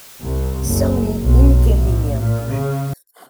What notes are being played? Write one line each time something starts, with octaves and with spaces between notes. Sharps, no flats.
C2
F#1
B1
A1
A#2
C#3